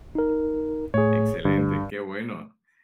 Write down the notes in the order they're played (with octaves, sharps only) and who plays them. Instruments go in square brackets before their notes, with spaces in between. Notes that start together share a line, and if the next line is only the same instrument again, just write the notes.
[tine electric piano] D#4 A#4
[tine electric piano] A2 A3 [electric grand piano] G#4 C#5
[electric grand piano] G2 [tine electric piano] D3